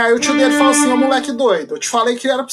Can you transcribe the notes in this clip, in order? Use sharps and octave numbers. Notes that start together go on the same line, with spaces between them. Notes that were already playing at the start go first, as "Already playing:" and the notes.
D4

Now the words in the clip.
Aí o tio dele falou assim, ô moleque doido, eu te falei que era pra